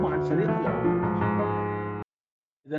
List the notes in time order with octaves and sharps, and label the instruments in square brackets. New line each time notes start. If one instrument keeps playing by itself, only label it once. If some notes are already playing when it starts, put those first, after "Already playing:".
Already playing: [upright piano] D2
D2
E3
A3
B1
F3
G#2
G#2
G#3